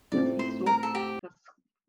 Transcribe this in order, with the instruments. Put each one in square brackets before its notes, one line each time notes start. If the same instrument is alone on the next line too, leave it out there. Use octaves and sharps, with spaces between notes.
[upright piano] A2 A3 C4 F4 [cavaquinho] D5
[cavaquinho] C5
A#4
A4
G4